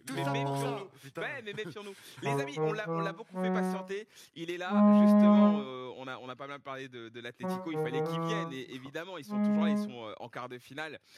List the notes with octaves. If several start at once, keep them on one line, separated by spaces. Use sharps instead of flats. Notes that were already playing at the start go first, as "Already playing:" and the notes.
C#3
C#3
D#3
E3
F#3
G#3
F#3
D#3
D#3
E3
G#3